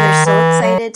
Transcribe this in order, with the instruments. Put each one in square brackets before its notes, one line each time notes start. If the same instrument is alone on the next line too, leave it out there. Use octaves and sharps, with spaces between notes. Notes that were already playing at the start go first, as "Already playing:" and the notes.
Already playing: [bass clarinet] D#3
E3
F#3